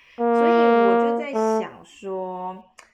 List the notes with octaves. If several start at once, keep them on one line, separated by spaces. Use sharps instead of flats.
A#3
A3